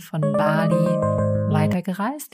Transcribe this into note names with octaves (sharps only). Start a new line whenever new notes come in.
G#3 C#5
D5
D#3
D#5
G#3 D5
D#3 C5
D#3 C5
G#2 C5
G#2 C5
G#2
G#3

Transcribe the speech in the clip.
von Bali weitergereist.